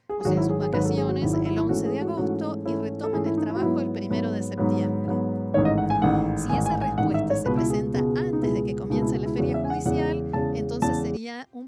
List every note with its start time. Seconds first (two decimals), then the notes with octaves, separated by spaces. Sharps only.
0.09 G#4
0.21 G#4
0.25 G#1 G#2 D#3 F#3 F#4
0.37 E4
0.49 G#4
0.62 G#4
0.73 G#1 G#2 D#3 F#3 B4
0.85 A4
0.97 G#4
1.09 F#4
1.22 G#1 G#2 D#3 F#3 E4
1.33 E4
1.46 E4
1.57 E4
1.69 G#2 E3 A3 C#4 F#4
1.86 G#4
2.01 F#4
2.17 G#2 E3 A3 C#4 F#4
2.65 G#2 E3 A3 C#4 E4
3.03 A4
3.13 G#2 E3 A3 C#4 G#4
3.26 E4
3.38 D#4
3.50 E4
3.56 F#4
3.62 G#2 F#3 B3 E4
4.10 G#2 F#3 B3
4.57 G#2 F#3 B3
5.05 G#2 F#3 B3
5.54 A1 G#2 D#3 C#5
5.65 D#5
5.78 F#5
5.90 G#5
6.01 A1 G#2 D#3 F#5
6.49 A1 G#2 D#3 G#5
6.66 G#5
6.82 G#5
6.98 A1 G#2 D#3 F#5
7.14 E5
7.30 C#5
7.46 C#2 B2 G#3 B3 B4
7.57 E4
7.70 G#4
7.94 C#2 B2 G#3 B3
8.33 D#4
8.42 C#2 B2 G#3 B3 E4
8.90 C#2 B2 G#3 B3 D#4
9.02 E4
9.13 F#4
9.26 E4
9.37 E2 C#3 G#3 F#4
9.54 E5
9.65 G#5
9.70 F#5
9.86 E2 C#3 G#3 F#5
10.33 E2 C#3 G#3 A5
10.82 E2 C#3 G#3 A5